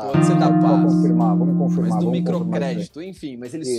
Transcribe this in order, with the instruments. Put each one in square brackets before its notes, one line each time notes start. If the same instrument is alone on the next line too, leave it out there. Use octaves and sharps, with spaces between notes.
[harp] D#3 F3 C4 D#4 F4